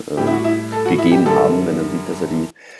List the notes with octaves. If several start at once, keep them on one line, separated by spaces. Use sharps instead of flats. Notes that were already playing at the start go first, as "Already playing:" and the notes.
A2 G3 G4
E4
F#4
E4
A4
F#4
E4
G4
F#2 D3 G3 A4